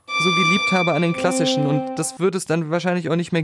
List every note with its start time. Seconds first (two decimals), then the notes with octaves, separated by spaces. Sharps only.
0.10 D6
1.14 C4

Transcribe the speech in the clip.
so geliebt habe an den klassischen und das wird es dann wahrscheinlich auch nicht mehr